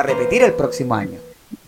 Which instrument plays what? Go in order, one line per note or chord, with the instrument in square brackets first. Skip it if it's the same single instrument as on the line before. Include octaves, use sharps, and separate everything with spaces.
[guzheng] E3 A#3 C5 A#5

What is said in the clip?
a repetir el próximo año.